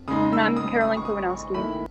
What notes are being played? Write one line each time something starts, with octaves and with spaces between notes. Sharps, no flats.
C#3 G#3 D#4 D#6
E6
D#6
D#6
C#6
D#6
C#6
D#2 D#3 A3 E4 B5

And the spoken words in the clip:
And I'm Caroline Klewinowski